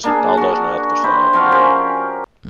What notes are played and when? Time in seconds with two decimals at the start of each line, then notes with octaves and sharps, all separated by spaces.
0.04 A#3 D4 G#4
0.37 F#4
1.04 E4 G4 B4 C5
1.33 F3 C4 F#4 F5
1.52 C#4 G4 A#4